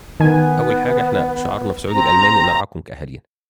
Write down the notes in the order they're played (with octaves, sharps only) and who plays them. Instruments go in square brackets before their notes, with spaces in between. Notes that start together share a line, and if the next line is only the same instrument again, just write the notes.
[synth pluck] D#3 G#5 [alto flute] B3
[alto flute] C4 [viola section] A#5